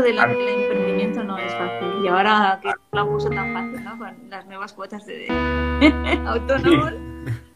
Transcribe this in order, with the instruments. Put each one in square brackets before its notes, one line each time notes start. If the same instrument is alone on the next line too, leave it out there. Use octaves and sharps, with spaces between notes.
[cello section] G3 B3 [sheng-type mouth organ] B4
[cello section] F#3 G3 D4
[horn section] A#2
G4
[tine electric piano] D#2 D3 G#4
A#3 D#6 C7
[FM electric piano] D2 E4 [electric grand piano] B3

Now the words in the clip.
del, emprendimiento no es fácil. Y ahora que lo han puesto tan fácil, ¿no? Con las nuevas cuotas de autónomos.